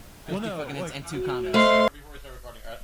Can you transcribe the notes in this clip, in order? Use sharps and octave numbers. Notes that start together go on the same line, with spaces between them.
F#4
A3 C5 D#5 F5 C6